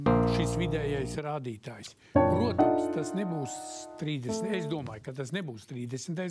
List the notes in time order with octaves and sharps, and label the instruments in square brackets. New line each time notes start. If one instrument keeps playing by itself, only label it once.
[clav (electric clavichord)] A#1 A#3 C5
[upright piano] F#1 A#2 D4 C#5 G5 A5
D4 D#4 F4 A4 E5 F#5
A3